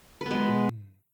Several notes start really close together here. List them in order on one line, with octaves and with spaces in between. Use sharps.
B4 B3 G#3